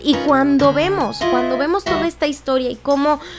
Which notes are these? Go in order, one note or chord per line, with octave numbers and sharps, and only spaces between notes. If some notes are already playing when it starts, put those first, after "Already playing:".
C#4 D#4 F4 A#4 B4
C3
D3 D4
G#5
E4 F4 G#4 D#5 E5
D2 G3 F#4 D#5 E5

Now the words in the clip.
Y cuando vemos, cuando vemos toda esta historia y cómo,